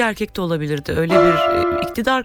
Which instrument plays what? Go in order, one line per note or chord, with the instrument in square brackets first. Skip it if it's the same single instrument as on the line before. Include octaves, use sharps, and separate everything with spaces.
[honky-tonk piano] E4 F4 D5 E5